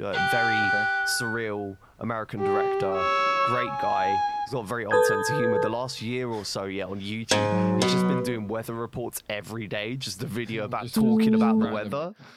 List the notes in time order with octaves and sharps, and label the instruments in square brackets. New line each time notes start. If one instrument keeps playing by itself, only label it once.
[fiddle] G4 [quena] F#6
[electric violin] G4
C#5 E6
G#5
[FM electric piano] A4 B4 A5 D#6 G6 G#6
[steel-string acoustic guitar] G#2
[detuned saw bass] F#3
[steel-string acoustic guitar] B2
[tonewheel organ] A3